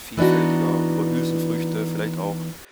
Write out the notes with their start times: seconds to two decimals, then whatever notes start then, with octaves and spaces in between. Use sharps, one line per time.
0.17 E3 B3 D4 D#4 F#4